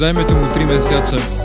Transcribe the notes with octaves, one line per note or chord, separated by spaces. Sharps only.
A#2 A3 A4
F#3 G#4
A3 A4
A#2
F#3 G#3 G#4
A#2 G3 G4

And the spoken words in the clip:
dajme tomu 3 mesiace.